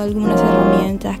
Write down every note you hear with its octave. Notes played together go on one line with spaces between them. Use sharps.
F3 F#3 A#3 C#4 D#4 F4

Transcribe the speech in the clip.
algunas herramientas